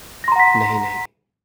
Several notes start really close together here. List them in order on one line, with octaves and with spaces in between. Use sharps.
A#6 C6 A#5 F#5 B6